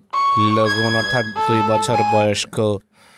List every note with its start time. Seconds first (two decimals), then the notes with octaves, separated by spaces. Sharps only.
0.14 C#6
0.67 G#6
1.36 A4
1.94 G#5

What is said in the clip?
লগুন অর্থাৎ দুই বছর বয়স্ক